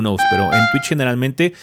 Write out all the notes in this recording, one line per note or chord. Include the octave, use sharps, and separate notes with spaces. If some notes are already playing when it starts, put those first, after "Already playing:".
G5
F5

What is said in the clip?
knows, pero en Twitch generalmente,